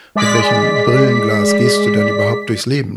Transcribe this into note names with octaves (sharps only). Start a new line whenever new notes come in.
G#3 D5 B6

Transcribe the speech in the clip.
mit welchem Brillenglas gehst du denn überhaupt durchs Leben?